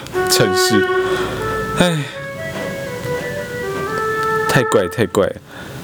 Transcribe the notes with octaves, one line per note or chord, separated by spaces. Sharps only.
F#4
A4
C#5
E5
B4
C#5
B4
B4
D5
B4
G4
A4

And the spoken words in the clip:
城市。哎，太怪太怪。